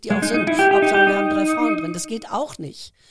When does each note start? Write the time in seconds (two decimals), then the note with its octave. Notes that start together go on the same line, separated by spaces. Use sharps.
0.10 G#3
0.22 D#4
0.34 D#4
0.47 E4
0.59 G4
0.71 G4
0.82 D#4
0.94 G4
1.07 D#4